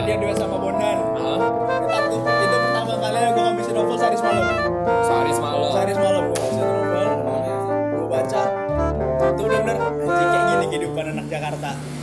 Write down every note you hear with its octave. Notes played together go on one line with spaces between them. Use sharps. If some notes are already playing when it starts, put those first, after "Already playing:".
Already playing: E4
A2
E3
A#3
E4
A2
E3
A#3 A#4
E4
C5
A2
E5
D5
E3
A#3 D5
F4
A#2
F3
A#3
F4
A#2
F3
A#3 D5
F4 D5
E5
A#2 F5
E5
D5
F3
A#3 A#4
F4
A#2
F3
G3
D4
D2
C3
G3 A4
D4
D2
C3
G3
D4
D2
C3
G3 G4
D4
D2 E4
C3
F3 G4
A3
C5
G2
A#4
D3
F3 F4
A3
G2
D3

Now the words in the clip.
Yang dia duet sama Bondan. Hah? Itu, tuh, itu pertama kalinya gue ngabisin novel sehari semalam. Sehari semalam. Sehari semalam gue ngabisin novel. Gue baca. Itu bener-bener anjing kayak gini kehidupan anak Jakarta.